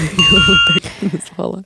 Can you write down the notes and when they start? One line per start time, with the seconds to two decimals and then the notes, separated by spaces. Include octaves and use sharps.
0.19 C#6 F7
0.36 F6
0.53 F6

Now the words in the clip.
Я вот так назвала.